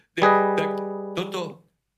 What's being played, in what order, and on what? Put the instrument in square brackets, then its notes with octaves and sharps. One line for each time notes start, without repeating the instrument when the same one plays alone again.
[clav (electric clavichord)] G3 G#4 B4 D#5